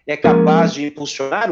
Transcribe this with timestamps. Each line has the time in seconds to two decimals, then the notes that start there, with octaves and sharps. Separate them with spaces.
0.24 F3 G#3 A#3 C#4 F4 G#4